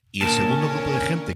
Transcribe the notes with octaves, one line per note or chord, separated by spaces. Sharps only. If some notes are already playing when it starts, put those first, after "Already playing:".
A#2 D3 C#4 A#4 A5